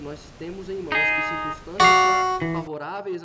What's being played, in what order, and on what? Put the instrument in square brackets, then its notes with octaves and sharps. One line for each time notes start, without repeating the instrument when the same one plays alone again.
[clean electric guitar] D#4 G#4
[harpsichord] F#4 [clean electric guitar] D5 F5
[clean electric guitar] E3